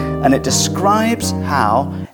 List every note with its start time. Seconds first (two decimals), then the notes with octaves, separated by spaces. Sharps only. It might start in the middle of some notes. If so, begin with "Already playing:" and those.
Already playing: D2 C3 D#3 D5
0.48 G2 D#3
1.22 F#2 D#3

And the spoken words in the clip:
and it describes how